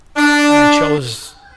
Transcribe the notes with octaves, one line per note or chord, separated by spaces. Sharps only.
D4